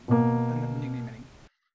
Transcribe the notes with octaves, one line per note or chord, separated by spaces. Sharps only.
B2 A#3